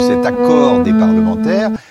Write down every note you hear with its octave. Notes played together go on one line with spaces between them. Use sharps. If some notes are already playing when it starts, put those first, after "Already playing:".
Already playing: B3
B3
A3
A3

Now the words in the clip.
cet accord des parlementaires